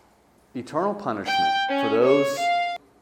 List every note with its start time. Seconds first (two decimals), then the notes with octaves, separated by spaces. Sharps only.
1.26 G5
1.70 C#4
2.05 C#5
2.39 F5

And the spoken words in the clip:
eternal punishment for those